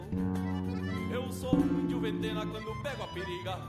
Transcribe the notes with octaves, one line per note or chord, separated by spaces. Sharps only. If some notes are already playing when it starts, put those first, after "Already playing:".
F#2
F3 C#4 D4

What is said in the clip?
Eu sou um índio ventena quando pego a periga.